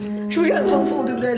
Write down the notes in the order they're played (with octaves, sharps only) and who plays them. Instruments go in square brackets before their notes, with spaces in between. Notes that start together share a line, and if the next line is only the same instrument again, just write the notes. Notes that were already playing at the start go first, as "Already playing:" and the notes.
Already playing: [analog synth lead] G#3
[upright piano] G4
E4 F#4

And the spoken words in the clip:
是不是很丰富？对不对？